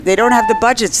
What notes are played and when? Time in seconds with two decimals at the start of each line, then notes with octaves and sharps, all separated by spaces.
0.23 A5